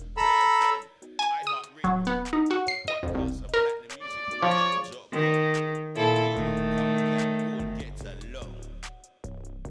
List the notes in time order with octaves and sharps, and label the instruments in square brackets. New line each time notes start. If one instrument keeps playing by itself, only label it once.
[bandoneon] A4 A#5 B5 E6
[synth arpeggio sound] G#5
D#6
F#3
B3
D#4
F#4
C7
D#5
F2
C2
A#4
[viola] D5
[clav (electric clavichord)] F3 [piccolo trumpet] C#5
[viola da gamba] D#3
A#2 E4 A4
D#3 A3